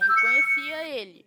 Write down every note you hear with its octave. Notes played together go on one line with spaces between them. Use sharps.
G6
E6
C#7